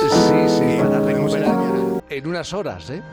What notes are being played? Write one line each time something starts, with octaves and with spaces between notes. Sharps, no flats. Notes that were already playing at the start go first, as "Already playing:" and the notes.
Already playing: A4
E3 G#3 B3 D#4
D#3 G#3 C#4
F#3 A#3 C#4 F#4
G4